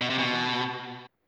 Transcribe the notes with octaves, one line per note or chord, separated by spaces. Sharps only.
B2
C3
B2